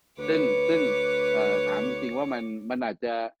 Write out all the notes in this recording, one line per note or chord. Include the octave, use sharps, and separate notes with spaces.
D2 B4 C#5 D6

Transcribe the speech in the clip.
ซึ่งซึ่งถามจริงว่ามันมันอาจจะ